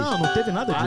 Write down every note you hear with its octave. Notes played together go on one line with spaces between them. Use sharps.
G5
G4 C#5 F#5
C#5